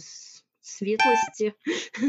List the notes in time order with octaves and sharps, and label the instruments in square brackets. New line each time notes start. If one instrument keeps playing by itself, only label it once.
[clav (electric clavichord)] G5 [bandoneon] A5